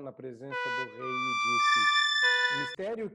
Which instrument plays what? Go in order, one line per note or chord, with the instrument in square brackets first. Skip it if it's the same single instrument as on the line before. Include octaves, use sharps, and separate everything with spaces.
[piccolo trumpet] B4
D6
[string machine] A6
[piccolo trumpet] B4